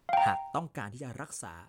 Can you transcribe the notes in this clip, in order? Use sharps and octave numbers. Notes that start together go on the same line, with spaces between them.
F5 G5 A#5